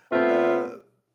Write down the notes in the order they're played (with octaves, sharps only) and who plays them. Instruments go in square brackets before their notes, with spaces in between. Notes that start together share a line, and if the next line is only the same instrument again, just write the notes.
[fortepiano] A3 C4 [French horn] B3 [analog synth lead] F4 [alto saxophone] E5